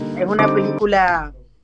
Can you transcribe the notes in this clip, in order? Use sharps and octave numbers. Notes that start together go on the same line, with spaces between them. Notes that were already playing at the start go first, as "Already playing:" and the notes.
Already playing: D3 G3 A#3 D#4
D3 G3 C4 D#4 D6